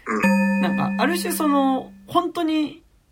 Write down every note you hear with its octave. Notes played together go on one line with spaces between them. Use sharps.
G3 A6 D#7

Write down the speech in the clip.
なんか、ある種その、本当に、